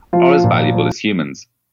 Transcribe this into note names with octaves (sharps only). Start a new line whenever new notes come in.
F3 F4
A#2
F3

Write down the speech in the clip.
are as valuable as humans.